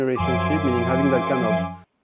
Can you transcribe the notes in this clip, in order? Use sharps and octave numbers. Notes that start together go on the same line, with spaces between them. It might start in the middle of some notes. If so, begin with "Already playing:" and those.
F#2 F3 E5 G#5 C6 D6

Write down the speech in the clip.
a relationship, meaning having that kind of